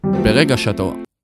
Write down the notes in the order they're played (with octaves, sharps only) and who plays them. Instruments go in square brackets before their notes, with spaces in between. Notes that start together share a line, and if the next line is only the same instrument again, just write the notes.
[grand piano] G3
[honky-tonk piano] F3 A3 C4 [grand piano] F#3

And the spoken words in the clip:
ברגע שאתה